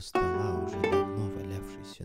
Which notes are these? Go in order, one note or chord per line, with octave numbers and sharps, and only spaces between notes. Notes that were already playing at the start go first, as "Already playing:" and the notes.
A2 F#4
G3
A2
G3
A4
D4 G4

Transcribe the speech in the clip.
стола уже давно валявшийся